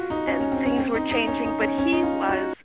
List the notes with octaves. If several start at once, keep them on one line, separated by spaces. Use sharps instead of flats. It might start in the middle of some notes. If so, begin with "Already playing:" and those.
Already playing: F4 F#4
D#4
C#4
C#4
C4
C#4
C4
D#4
D#4
C#4
D#4
C#4
C#4
D#4
F4
F#4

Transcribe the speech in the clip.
and things were changing, but he was